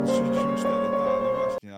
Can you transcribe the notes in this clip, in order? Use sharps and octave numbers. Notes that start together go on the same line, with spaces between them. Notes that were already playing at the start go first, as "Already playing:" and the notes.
Already playing: C#3 G3 A#3 C#4
C5
C#5
C#5
C#5
C5
C5
C5